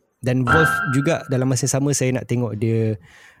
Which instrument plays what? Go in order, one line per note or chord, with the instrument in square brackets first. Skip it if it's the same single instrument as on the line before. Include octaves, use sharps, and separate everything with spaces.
[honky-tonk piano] E6 F6 G6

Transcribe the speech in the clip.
Dan Wolf juga dalam masa sama saya nak tengok dia